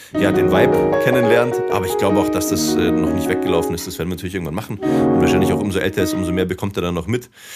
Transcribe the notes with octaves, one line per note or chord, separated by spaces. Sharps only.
G#1 F#2 D#3 F#3 D#4
F#4
G#4
A#4
C#5
C#5
G#4
A#4
F#4
A#4
G#4
D#4
D#2 D#3 A#3 D#4
D#4
F#4
D#4
C#4
F#4
G#4
D#2 C#3 A#3 C#4 D#4 F#4
D#4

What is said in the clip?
ja den Vibe kennenlernt. Aber ich glaube auch, dass das äh, noch nicht weggelaufen ist. Das werden wir natürlich irgendwann machen und wahrscheinlich auch umso älter er ist, umso mehr bekommt er dann noch mit.